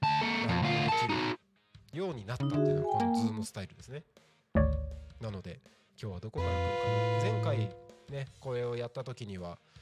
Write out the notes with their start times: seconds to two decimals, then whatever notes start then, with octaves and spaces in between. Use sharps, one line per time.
0.03 D2 A5
0.21 A#3 A4
0.49 F2
0.62 D2 F4
0.88 A#4 A5
1.09 D#4 F#4
2.40 C#3 D4 D#4
2.54 D3 F#4 G#4 E5
2.84 G5 G#5
3.00 A#3
3.17 A3
4.55 G#1 D2 C#5 D5
6.37 F2 F4 B4
6.86 A2